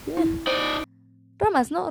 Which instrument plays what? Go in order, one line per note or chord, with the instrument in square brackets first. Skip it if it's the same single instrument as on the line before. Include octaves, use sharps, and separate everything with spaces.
[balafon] E4
[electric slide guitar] D#4 D5 [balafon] C5